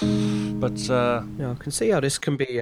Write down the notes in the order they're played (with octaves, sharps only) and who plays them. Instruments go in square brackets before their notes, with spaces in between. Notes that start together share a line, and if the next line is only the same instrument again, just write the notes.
[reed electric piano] D#2 B2 G#3 D#4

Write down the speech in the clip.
But uh, No, I can see how this can be.